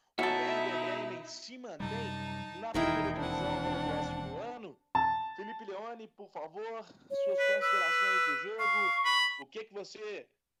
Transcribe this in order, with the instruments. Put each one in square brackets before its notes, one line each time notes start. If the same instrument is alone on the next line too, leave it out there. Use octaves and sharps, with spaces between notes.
[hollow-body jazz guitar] B2 F#4 [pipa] C#4 A4 [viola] D#4 E4 [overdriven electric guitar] E5
[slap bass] F#2 C3 G3 [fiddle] D#4 A5
[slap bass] E1 D#2 [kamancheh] D#4 [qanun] E4 G#4 A#4 [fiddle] G5
[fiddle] C4 F#5 [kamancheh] D4
[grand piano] A5
[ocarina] C#5
[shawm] B4
[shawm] B4 [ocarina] E6
[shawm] F5 [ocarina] C#6
[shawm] B5